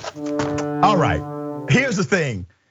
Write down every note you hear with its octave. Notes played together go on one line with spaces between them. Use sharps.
D3
D3
C3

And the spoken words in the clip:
All right, here's the thing.